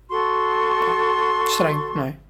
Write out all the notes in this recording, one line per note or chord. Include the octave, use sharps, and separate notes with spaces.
F#4 A4 C6 C#6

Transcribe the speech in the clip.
Pá, estranho, não é?